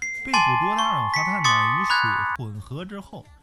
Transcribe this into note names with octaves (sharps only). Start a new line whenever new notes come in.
C7
G#5 A5 C6 D6 A6
C#6
B6 C#7
C6 D6 D#6 A6 C#7
B5 F#6 G#6